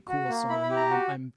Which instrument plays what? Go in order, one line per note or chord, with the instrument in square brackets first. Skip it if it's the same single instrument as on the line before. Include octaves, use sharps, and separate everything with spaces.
[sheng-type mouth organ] F#4
A#3
E4 B5
B5
G4
A#5
F#4